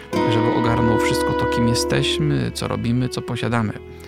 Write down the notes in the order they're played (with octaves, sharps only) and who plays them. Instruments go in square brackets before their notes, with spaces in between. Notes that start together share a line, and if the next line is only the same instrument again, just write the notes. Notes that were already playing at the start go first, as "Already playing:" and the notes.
[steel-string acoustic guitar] C4 D#4 [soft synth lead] F4 [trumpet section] B4